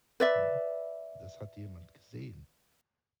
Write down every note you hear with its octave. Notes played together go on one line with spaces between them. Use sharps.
B4 D5 E5